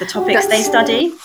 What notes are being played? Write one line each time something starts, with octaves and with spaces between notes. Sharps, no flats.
F#4
G4
G#4
G4
D4
C#4